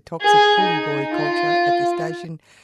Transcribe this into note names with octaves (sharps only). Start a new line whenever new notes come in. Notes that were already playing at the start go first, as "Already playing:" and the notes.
G#4
D#4
F4